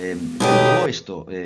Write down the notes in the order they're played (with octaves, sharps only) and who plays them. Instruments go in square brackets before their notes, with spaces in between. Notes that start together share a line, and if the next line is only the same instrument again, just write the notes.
[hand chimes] B3
[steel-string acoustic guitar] B2 D#4 G4 [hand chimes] A4 B4 C#5
[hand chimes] G#6